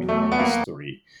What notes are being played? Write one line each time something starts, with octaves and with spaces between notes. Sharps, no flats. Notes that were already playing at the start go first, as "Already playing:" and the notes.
Already playing: E2 B2 F#3
A3
B3
A#3